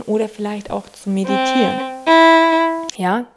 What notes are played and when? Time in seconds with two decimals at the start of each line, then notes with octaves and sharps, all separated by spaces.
1.26 C4
2.07 E4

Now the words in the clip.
oder vielleicht auch zu meditieren. Ja,